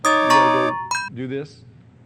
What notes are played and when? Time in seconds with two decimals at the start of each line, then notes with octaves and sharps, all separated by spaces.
0.05 D#4 C#5 D6 D#6 A6
0.30 A#5 C#6 A6
0.91 B5 G6